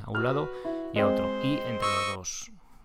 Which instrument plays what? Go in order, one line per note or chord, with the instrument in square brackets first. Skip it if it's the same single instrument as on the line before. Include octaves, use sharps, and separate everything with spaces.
[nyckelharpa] F#4 B4 [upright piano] F6
[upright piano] E4 [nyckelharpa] F#4
[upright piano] G#3 C4 [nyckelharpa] C5
[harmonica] D#5 C#6 E6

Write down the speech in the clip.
A un lado y a otro. Y entre los dos,